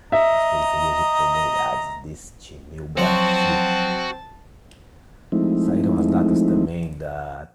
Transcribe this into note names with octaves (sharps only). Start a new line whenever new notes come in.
D#5 E5 A#5
F3 F#3 C4 F#4 C5 A5
F3 G#3 A3 C4 D#4 E4